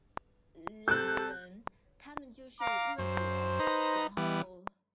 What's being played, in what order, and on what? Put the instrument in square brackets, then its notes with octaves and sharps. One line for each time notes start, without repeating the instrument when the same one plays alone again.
[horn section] C3 A4 [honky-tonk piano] F#6 G6
[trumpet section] F5 A#5 D6
[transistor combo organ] F#2 [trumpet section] C5
[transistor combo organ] D#4 B4 A#5
E3 G3 B3